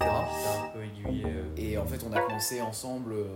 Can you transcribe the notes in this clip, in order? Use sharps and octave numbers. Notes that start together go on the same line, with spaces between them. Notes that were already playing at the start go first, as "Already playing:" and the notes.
D#2 G4 D#5 G#5 A#5 E7
C2 C3
D#2
F4 B4 C#5 F5 A#5
A5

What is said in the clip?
C'était un peu aiguillé. euh, Et en fait on a commencé ensemble